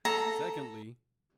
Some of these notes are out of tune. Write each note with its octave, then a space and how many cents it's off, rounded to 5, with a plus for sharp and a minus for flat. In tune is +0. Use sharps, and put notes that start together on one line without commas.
A4 +0 A#5 +0